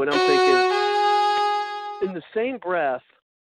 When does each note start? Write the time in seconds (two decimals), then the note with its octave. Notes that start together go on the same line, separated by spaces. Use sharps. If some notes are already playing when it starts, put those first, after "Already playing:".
0.12 F#4
0.73 G#4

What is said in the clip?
And I'm thinking, in the same breath,